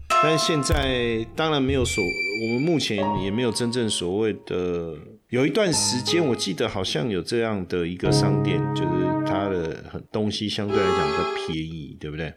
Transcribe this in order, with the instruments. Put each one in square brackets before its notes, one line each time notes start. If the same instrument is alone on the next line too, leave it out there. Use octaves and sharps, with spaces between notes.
[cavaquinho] F4 E5
[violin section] D7
[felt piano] C#5 A#5
[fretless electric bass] G#2 [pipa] A#4 D#5 A5
[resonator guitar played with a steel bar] G#4
[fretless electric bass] G#2 [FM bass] C#3 [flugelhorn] D#4
[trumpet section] A3 C#4 E4 [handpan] G4 [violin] G#4